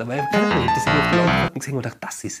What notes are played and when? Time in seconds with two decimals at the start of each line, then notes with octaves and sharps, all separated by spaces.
0.19 G#5
0.34 G#3
0.51 E2
0.68 A5
0.87 A#1
1.13 F3
1.27 C2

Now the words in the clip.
Aber keine Ahnung, ich habe das irgendwie auf der Landkarte gesehen und dachte, das ist